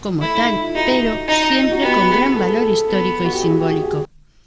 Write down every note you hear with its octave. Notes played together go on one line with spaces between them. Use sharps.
A3 E4
D#4
E4
F4
D#4 F#4
D#4
F4
F#4
B3 G4
G#4
A4
G#4
A4
B3
F#4
G4
G#4
F#4
G4
G#4
G#4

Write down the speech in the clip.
como tal, pero siempre con gran valor histórico y simbólico.